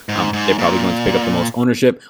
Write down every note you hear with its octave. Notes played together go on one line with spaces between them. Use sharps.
G#2
G#2
A#2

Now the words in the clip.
um, they're probably going to pick up the most ownership.